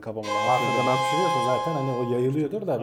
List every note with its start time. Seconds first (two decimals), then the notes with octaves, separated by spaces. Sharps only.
0.24 C5 G#5